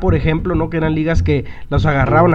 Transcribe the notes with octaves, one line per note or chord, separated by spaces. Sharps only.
G2
G2
G2
A2
G2
F2
G2
A2
A#2